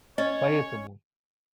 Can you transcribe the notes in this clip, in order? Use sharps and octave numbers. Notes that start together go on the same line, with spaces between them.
C#4 C#5 D#5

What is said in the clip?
Поэтому